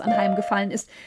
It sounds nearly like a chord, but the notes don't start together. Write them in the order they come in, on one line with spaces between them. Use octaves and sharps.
F5 D5 D#5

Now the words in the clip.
anheimgefallen ist,